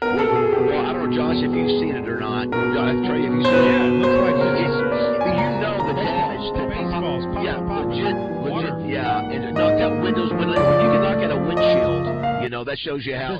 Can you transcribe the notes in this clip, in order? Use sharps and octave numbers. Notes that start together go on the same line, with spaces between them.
B3 A#4
A4
B2
G#4
B3 G4
G#3
B2
E2
B3 G#4
G#3
B2
B2
B2 A#4
B2
F#3
B2
C5
B2 B4
B2
A#3 C5
C#5
C#3 C5
A#4
C#3 A#4
A#4
A#3 B4
D5
A#3
G#5
C#2
A#5
A#3
C#3 A#5
C4 A5
G#3
C4
F3
C4
G#3
F3
A#2
G3 G#5
E3
E3
G#2
A#3 F#5
A#3
G#2 D#5
A#3
A3
F3
C#2 D5
A3
A3
F3
F3 D#5
C#2
A#3 E5
F5
A#2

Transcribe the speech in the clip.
where the well, I don't know, Josh, if you've seen it or not. Or, uh, Trey, have you seen it? Yeah, it looks like it's It's, it, you know the Baseballs. damage. Pop, to- pop, pop. baseballs. Pop, yeah, pop, pop, in legit, water. legit. Yeah, and knocked out windows. When when you can knock out a windshield, you know that shows you how.